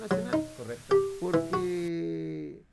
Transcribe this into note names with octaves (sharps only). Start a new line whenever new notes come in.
F#3
D#4
G4
E3
F#4